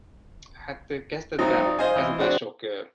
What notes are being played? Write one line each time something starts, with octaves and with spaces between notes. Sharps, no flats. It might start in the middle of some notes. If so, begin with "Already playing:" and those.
G#1 F#3 C4 D#4 A#5
D5
C5 D#5 F5 G#5
E3
G#3 C4 D4 F#4